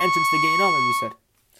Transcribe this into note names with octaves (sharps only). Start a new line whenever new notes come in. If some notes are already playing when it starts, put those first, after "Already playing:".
C#6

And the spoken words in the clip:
entrance to Gehinnom, as we said,